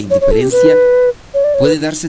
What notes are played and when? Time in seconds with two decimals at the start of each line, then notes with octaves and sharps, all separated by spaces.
0.10 C#5
0.21 C#5
0.31 A4
0.41 G4
0.52 B4
1.34 C#5
1.44 D5
1.54 C#5
1.65 B4